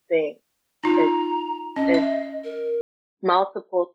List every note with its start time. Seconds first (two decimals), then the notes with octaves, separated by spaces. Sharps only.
0.84 D#4 F4 A#5
1.76 C#4 D#5
1.94 E5
2.44 A#4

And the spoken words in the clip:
thing. It's it's multiple